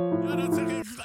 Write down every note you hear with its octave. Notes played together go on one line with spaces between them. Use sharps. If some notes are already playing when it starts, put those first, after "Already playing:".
Already playing: F3 C#5
A2
F3
A2